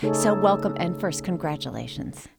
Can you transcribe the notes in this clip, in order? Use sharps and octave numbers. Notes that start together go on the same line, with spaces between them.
C#3 A3 D#4 G#4 A4 C#5